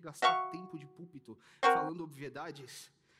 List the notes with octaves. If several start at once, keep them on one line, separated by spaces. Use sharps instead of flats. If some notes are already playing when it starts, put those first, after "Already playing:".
F#4 E5 F5 C#6
C4 F#4 A#4